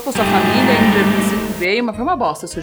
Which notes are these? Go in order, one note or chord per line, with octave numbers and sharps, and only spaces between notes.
G#2 G3 A3 D#4 G4 G#5